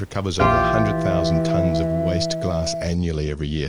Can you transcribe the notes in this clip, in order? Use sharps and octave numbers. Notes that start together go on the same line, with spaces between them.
A#1 E3 F4 G4 E5 F6